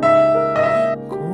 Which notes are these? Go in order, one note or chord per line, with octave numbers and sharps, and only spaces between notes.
E5
D#5
E5